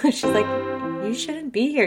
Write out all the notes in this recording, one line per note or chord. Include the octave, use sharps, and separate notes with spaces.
G2 E3 C4 C5
E3